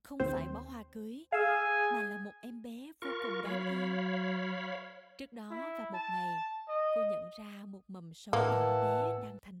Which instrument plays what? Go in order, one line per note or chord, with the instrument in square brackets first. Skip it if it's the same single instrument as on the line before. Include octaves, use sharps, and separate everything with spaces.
[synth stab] D#2 C4 C5
[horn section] G#4 G#5 [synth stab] F5 E6
[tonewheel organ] F4 A#4 C#6
[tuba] F#3 [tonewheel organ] C#5 F5 B5
[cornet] E4
A5
D#5
[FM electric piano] A2 [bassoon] E3 [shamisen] A#3 [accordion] F#5 A5 E6